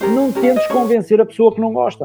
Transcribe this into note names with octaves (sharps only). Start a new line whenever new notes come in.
C#4 G4 A#4 C5
C#4 G4 A#4
F5
D#5
C#4 G#4 C#5